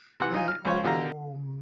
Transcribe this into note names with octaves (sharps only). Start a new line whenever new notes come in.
C3 E3 F#5
D#4 F4 G#5
F6
C#2 C#4 F4 C5 C#5
B2 D3 G4 F5 A#5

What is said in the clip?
eh,